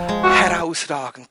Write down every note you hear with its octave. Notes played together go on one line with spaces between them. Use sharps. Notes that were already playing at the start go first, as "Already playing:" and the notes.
Already playing: F3
G#3
F#4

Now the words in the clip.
herausragend.